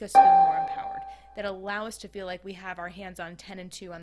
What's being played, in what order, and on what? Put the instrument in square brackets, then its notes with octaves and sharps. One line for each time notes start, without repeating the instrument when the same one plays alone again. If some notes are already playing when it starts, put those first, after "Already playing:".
[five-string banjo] G5 G#5